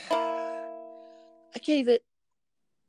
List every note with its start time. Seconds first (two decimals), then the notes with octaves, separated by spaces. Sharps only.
0.11 A#3 E4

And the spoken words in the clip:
I gave it